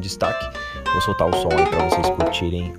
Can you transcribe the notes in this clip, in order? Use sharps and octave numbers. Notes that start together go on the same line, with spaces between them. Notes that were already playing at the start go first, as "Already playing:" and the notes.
D5 E5
D5
C5
F#3
F#4
G4
G#4
A4
F#3 A#4
F3
F#3
E3
F3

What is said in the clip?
destaque. Vou soltar o som aí para vocês curtirem